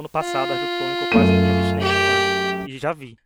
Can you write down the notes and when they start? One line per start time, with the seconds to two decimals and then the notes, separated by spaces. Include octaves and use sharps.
0.19 F4
1.12 F#2 A3 D#7
1.81 G4